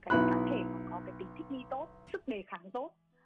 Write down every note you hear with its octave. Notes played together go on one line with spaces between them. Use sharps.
B1 B3 E4 B5 F#6